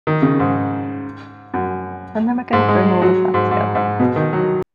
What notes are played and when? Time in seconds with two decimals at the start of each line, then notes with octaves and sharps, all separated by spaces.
0.07 D#3
0.22 C#3
0.39 G#2
1.54 F#2
2.53 G#2
2.68 G#3
3.02 F#3
3.34 G#2
3.51 G#2
3.75 G#2
4.00 B2
4.16 D#3
4.33 F#3